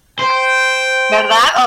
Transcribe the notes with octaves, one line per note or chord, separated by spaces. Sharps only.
C5 G5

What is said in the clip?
¿Verdad?